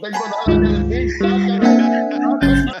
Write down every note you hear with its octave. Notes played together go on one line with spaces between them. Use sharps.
F#5 G#5 A5 B5
C#2 G2 D#3 G#3 F4
G3 F4
A#3 C4 D4 E5 F#5 G#5
G#1 C#3 F#3 C#4 G6 A6